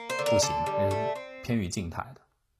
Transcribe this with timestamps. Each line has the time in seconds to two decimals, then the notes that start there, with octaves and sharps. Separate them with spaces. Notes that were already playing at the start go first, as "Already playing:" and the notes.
Already playing: A#3
0.10 C5
0.19 D3
0.26 A#4
0.42 D3 A4
0.66 G3
0.91 A3
1.16 C4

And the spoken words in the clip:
不行的，那是偏于静态的，